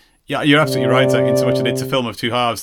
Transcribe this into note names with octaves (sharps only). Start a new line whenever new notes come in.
C3 D5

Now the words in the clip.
yeah, you're absolutely right, Zach. In so much that it's a film of two halves.